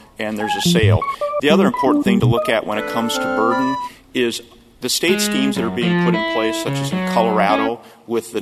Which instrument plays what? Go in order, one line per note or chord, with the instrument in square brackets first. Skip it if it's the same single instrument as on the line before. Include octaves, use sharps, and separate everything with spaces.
[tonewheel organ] G#5
F3
G#2
C#6
D5
G3
B5
D4
G3
B2
D#5
[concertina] D4 A4 [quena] B4
[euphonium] C4 [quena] F6
[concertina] D5 [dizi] B5
[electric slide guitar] G#3
F#2
F3
E4
C#3
F#3
C#4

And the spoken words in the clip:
and there's a sale. The other important thing to look at when it comes to burden is the state schemes that are being put in place, such as in Colorado with the